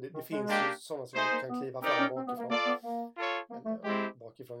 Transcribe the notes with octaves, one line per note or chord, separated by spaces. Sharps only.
D#3
G#3
A#3 D4 G4
A3 D#4 G#4 C5
A#3
B3
C4 D#4 G4 A#4 D5 G5
C#4
C4
B3
A#3
A#3 F4 A4 D5
B3
A#3
F4 A4 C#5
A#3
A3
G#3 C4 E4 G4